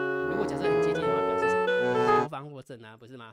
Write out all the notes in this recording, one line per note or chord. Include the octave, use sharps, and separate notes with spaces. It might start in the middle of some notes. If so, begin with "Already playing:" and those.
Already playing: C#3 F#4
D#2
E3 G#4
B4
F#2 A4
F#3 A4
B4
B2
A4
G#4